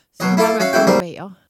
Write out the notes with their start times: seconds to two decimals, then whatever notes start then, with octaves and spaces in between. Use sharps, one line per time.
0.20 B2 F#3 D#5
0.37 E4 F4 A4 A5 D6
0.60 C#4 F#4 E5 F5
0.73 A1 G#2 E4 F#4 G5
0.87 B1 G#2 G3 C4 A#4